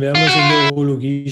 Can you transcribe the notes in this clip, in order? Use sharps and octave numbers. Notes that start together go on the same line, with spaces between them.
F4
F#4
F4
E4